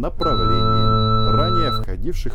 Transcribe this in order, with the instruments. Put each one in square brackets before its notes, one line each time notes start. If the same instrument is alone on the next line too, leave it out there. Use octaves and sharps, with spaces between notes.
[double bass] A2 [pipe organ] E6